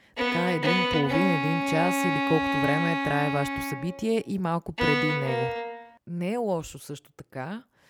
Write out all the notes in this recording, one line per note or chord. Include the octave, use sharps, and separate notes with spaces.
B3
B3
C#4
B3
A#3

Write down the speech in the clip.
така един половин, един час или колкото време трае вашето събитие и малко преди него. Не е лошо също така